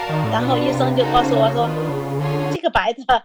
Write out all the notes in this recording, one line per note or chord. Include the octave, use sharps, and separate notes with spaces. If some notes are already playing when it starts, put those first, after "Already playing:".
Already playing: F#4 A#4 D5 F5 A5
D#3
A2
B2 B3 D4 F4
C3
C#3 A#3 D#4 F#4 A4 C5
D#3 B3 D4 F4
C#3
D3 C#4 F4 G#4 C#5